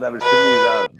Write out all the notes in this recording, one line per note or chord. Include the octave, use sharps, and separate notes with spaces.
B4